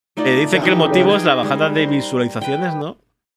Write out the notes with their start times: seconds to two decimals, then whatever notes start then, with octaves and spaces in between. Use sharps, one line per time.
0.17 A3 D#4 F4 D5
0.62 E3 D#4 G4
1.10 G#4 D#5 G5
1.43 G3 G#3
1.76 A#4 C5
2.41 B4 G5